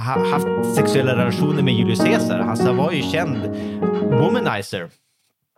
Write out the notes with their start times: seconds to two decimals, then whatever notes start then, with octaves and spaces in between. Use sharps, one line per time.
0.15 F#3 A#4
0.36 F#3
0.46 A#4
0.57 A#2
0.77 G#2 G#4
0.97 G#2
1.17 F#3
1.38 F#3
1.59 F#3
1.79 F#3
1.99 A#2 D#4
2.19 A#2
2.39 A#2
2.59 F#3 F#4
2.80 F#3
3.01 F#2
3.21 G#2
3.42 G#2
3.62 G#2
3.82 F#3 G#4
4.02 G#2
4.12 A#4
4.22 G#2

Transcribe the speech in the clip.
haft sexuella relationer med Julius Caesar. Han var ju känd womanizer.